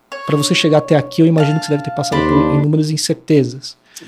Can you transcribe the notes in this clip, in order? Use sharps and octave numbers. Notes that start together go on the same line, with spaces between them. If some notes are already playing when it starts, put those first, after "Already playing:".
C#5
F5 A5
D#2 D4 C5 B5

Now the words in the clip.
para você chegar até aqui, eu imagino que você deve ter passado por inúmeras incertezas.